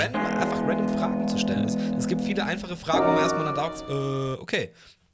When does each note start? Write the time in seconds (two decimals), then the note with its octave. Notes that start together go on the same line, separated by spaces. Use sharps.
0.14 E3 G#3 B3 D4 C6
2.93 C#4 D#4 F#4 A#4 D5 D#5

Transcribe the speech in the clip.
random, einfach random Fragen zu stellen. Es, es gibt viele einfache Fragen, wo man erstmal dann sagt, äh, okay.